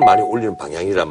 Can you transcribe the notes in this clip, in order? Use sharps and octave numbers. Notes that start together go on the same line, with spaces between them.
F#5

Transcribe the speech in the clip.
많이 올리는 방향이란